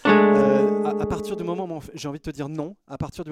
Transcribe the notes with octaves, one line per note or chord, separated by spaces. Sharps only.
G#3 A3 D4